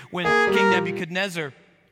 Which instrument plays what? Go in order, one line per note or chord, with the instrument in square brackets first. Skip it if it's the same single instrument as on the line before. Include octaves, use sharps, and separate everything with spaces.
[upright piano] A#3 [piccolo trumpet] G#4
[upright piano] G3
[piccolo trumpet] A#4
[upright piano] A#2